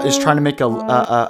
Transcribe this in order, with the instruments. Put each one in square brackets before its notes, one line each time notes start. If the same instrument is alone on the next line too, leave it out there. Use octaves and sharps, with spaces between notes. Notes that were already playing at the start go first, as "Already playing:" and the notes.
Already playing: [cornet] C#4
A3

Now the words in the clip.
is trying to make a, a,